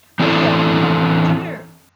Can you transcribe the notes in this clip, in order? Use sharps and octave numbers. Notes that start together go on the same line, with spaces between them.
E3 C4 D4 E4 A4